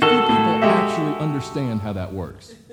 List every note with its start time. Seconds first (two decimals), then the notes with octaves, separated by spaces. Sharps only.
0.02 D#3 F#4 A4
0.29 A2
0.62 G#3 G4 E5